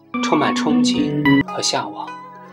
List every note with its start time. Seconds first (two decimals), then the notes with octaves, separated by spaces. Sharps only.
0.14 B3 D6
0.33 C#6
0.42 B3
0.70 B3
0.98 D3
1.25 C#3 B5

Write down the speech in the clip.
充满憧憬和向往，